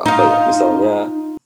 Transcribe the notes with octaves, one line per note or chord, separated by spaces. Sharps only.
D#4 F4